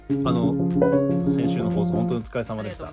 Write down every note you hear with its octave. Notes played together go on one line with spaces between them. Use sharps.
C#3
F3
C#3
F3
C#3
B4
C#3 C#5
F3
C#3
F3
F3
F3
F3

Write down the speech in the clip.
あの先週の放送本当にお疲れ様でした。